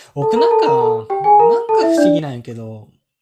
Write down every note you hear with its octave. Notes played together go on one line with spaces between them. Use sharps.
A4 A5
A#4 A#5
A4 A5
A#4 A#5
A4 A5
G4 G5
G#4 G#5
A#4 A#5
A4 A5
E4 E5
D4 D5